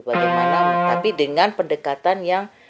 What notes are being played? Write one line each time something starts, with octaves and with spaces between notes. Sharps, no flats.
F3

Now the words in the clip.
Bagaimana tapi dengan pendekatan yang